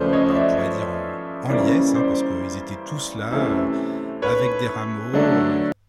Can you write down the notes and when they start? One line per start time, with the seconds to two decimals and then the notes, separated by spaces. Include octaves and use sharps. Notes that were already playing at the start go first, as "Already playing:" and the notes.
Already playing: C#3 F3 A3 C#4 B4 C5 D5
0.13 C#5 D#5
0.35 D5 E5
0.58 C#5 D#5
1.49 C#3 E3 G3 A#3 C#4 C5 D5
1.95 C5 D5
3.31 C3 E3 A3 C#4
4.22 B4 C#5
5.14 D3 F#3 A3 D4